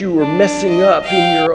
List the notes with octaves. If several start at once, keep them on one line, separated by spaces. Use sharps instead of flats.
D4
D#5
F5 G5